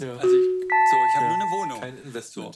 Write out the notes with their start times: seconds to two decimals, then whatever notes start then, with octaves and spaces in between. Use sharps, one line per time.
0.23 F#4
0.70 A5 B6